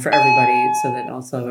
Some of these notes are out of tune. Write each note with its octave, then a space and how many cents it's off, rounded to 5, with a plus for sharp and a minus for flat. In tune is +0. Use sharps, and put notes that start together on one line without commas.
G#5 +40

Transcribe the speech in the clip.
for everybody, so that also